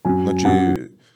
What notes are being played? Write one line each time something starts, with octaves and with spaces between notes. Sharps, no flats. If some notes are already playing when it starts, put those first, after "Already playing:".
F#2 F#3 G#5
F#2 F#3 F#5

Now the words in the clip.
Znači,